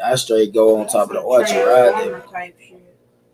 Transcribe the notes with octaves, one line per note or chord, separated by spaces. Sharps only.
E5
F5
B4